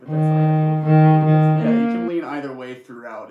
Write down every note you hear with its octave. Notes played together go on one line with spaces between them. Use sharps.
D#3
D#3
D#3
A#3